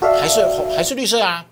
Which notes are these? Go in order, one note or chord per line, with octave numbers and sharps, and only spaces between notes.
F#4 A4 D5 E5 F5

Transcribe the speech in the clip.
还是红？还是绿色啊？